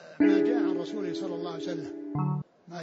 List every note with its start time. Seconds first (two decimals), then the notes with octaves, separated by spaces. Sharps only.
0.20 D4 E4 G4 G#4
2.15 D3 F#3